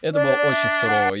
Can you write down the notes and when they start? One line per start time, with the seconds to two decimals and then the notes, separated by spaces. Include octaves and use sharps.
0.13 D4 D5
0.25 C#5
0.37 D5
0.51 E5
0.87 F#5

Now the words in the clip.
Это было очень сурово.